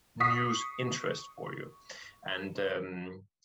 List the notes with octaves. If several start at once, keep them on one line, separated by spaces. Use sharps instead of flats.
C#6 D#6 B6 C7